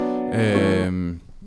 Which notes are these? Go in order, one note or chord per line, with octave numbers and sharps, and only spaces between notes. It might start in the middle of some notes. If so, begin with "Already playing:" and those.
Already playing: F#3 B3 D4
E3 A3 C#4